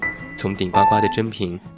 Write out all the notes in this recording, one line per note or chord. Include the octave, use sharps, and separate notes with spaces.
B6
A5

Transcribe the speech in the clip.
从顶呱呱的真品